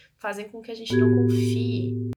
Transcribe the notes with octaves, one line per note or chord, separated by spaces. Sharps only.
A2 B3 F#4 G4 G#6